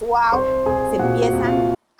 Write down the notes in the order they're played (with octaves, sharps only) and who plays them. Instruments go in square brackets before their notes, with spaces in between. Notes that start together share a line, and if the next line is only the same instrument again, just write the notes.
[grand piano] C#6
C2 C5 C6
C2 G#4 G#5
A#2 F#4 F#5
F#4 F#5
C2
F4 F5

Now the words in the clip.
wow, se empiezan